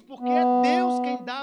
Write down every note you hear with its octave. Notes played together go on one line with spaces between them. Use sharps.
B3